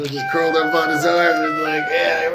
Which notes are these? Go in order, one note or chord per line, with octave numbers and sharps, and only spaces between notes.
G5
F#5
F5
F5
E5
G5
F#5
G5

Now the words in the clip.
was just curled up on his arm and like, yeah, here